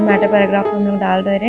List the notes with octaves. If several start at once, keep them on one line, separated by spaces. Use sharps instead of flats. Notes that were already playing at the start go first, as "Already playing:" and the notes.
Already playing: D#4 E4
G#4
A4
G#4
A4
G#4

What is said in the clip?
मैटर पैराग्राफ हम लोग डाल दे रहे